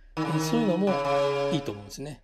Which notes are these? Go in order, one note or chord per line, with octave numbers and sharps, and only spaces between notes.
D#3
C#3
D#3
C#3
C#3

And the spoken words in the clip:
えー、そういうのもいいと思うんですね。